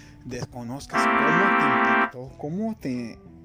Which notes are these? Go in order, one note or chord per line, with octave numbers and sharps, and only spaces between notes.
A3 A#3 C4 E4 G4